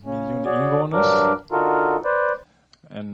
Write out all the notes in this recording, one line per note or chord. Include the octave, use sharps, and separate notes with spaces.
C#3 C#4
F#4 G#4 C#5 D5
G2 F#3 D4 A#4 D6
D3 D#4 F4 F#4 A4 A#4
B4 C5 D5